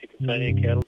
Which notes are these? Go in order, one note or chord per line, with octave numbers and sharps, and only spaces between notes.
C3
B2
C3
G2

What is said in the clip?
to consign any cattle